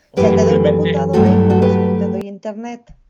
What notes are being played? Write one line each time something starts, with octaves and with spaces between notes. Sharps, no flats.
F#2 E3 A3 G4 B4
G2 F#3 A3 F#4 A4
E4 G4
F#4 A4
G4 B4